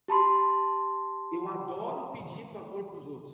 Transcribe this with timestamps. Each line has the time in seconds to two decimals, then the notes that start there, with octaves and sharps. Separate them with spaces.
0.08 G4 A5 B5 C6